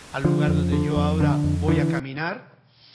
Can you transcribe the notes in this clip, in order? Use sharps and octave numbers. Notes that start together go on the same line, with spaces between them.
D3 F3
F2
D3
F2
D3
F2
D3 E3